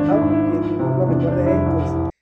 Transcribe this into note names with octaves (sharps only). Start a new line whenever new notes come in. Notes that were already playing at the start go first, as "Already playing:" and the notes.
Already playing: G#1 D4
E4
G#2
E4
F3
C3
E2 D4
D4
F1
E4
C2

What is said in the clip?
Hawke, quien no lo recuerde a él, pues